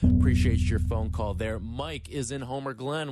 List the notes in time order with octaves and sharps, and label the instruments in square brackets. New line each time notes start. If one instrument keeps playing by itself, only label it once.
[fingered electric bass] D#1 F#2 B3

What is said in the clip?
Appreciate your phone call there. Mike is in Homer Glen.